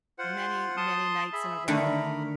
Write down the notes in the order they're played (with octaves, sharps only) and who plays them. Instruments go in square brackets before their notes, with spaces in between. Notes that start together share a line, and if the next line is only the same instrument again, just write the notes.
[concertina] F4 C5 F#5
A5 C6 D#6
G#4 E5 B5
[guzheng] D3 D#3 A3 [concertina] A#4 B5